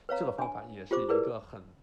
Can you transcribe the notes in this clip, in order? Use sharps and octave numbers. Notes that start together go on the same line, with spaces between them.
B4 C#5 F5 A#5
D4 G#5
F4 G4 C5 D6
E4 G#4 A#4 B4 D5